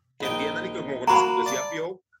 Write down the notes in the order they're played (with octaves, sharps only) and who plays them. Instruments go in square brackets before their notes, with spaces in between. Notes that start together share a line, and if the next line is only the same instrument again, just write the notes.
[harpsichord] A#1 D#4 G5
[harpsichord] A#3 F#4 F5 [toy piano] A#5 B5
[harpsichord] D5 A5